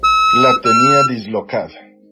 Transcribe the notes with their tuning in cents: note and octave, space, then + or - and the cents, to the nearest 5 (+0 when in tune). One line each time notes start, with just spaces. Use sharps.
E6 -35
E6 +45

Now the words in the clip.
La tenía dislocada.